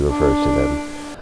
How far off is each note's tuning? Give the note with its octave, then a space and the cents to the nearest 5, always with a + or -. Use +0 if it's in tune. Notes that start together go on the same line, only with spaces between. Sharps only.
D4 +0